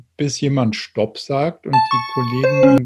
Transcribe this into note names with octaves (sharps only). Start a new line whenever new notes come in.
A5
C#6
C5
C#4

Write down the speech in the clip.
bis jemand Stopp sagt und die Kollegen und